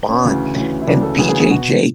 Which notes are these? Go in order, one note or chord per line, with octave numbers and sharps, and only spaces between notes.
C#4
D2 C#3 E3
D2 C#3 E3
E4
D2 C#3 E3 D4
A4
D2 C#3 E3 G#4
G#4
G#4
B2 F#4